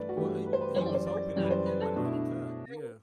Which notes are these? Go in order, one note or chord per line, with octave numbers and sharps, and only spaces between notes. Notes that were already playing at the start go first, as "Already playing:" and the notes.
Already playing: G2 E3 A3 B4 D5
F#4
G2 E3 A3 G4
B4
C5
B4
F#2 E3 G3 C5
D5
C5
D5
F#2 E3 G3 D5
B4
C5
B4
A4
B2 A3 D4
E4
D4